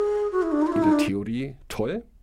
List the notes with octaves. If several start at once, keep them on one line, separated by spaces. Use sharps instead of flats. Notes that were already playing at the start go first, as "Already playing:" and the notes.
Already playing: G#4
F#4
E4
D4
D#4
F4
E4
D#4
D4